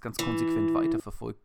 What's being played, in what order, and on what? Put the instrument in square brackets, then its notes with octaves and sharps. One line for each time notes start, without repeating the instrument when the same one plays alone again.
[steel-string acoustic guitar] E3